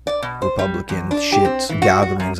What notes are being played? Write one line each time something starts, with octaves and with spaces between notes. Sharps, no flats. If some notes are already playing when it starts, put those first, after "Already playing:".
D5
B2
C5
G3
E2
D4
G4
C4
E3
F#4
F#4
F#2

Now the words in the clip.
Republican shit gatherings.